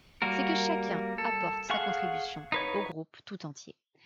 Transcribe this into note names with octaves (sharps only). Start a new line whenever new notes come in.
G3 A#3 F#4 A#4
A4
G#4 F5 F#5 C#6
D#4 B4 C#5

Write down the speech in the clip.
c'est que chacun apporte sa contribution au groupe tout entier.